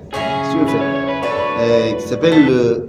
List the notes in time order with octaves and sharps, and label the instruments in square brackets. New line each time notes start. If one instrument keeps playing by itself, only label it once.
[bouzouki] C#3 F#3 C#4 E4 [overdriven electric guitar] G#4
[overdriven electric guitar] B4
C#5
C#5
B4
[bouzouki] A3 D4 F#4 C#5 [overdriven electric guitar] B4
[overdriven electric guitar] A4
B4
[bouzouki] B3 [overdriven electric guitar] A4